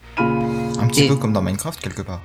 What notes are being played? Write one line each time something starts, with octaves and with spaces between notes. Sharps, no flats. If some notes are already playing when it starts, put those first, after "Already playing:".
A#2 C#3 F4 B5 F6 D#7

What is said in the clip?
Un petit et- peu comme dans Minecraft quelque part.